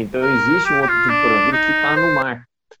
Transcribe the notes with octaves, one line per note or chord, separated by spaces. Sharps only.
A#4
G4
G4
F4
D4
D#4
C5